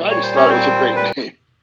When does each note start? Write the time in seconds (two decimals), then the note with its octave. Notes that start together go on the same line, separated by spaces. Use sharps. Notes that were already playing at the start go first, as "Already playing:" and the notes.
Already playing: A#2 G3
0.10 C#5
0.23 C5
0.36 C#4 C#5
0.49 C4 C5
0.88 C5
0.96 B4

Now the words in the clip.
I just thought it was a great name,